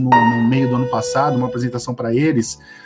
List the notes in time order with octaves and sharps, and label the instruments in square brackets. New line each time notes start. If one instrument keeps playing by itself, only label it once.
[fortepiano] A#5
[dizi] B4